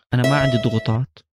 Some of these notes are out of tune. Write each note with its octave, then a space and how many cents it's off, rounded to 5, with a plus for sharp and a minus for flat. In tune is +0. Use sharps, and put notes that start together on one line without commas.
E5 -15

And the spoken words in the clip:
أنا ما عندي ضغوطات.